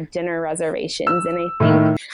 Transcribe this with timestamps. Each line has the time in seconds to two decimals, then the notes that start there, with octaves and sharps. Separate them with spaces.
1.07 E6
1.60 A2 D#3